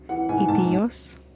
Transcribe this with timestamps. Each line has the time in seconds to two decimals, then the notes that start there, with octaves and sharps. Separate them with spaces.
0.09 E3 F#5
0.29 G#2 G#5
0.48 G#2 A5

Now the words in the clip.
y tíos,